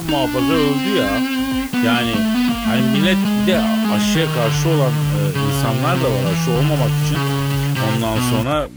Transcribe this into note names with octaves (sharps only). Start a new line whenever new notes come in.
D#4
D4
C#4
C4
B3
A#3
A3
B3
A#3
A3
A3
G3
G#3
A3
G#3
D#3
D3
C#3
C3
C3
E3
D3
C#3
C3
B2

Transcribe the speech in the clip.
muhafaza öldü ya. Yani hani millet bir de aşıya karşı olan e, insanlar da var aşı olmamak için. Ondan sonra